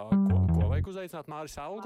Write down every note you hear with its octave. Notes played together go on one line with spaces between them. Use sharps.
G3
F#2
E2
F1